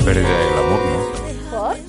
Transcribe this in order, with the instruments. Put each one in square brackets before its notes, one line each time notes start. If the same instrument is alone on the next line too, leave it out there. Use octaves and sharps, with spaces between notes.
[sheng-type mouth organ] F#4 B4 C5 A#5 D6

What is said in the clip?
pérdida de glamour, ¿no? ¿Por?